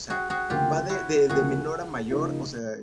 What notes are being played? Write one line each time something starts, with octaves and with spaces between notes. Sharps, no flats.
F#4 G#4
F#4 G#4
D2 C#3 F3 A#3 F4 G4
E4 F#4
D2 C#3 F3 A#3 F#4 G#4
C#3 F3 A#3 D#4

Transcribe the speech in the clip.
sea, va de, menor a mayor, o sea,